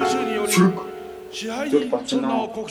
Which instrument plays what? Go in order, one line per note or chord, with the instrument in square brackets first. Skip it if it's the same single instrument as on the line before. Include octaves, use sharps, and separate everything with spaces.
[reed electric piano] F#4 G#4 A4 [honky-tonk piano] F5 F#5 E6